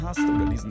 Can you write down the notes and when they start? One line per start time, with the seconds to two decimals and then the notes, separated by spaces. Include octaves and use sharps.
0.16 D4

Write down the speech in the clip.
hast oder diesen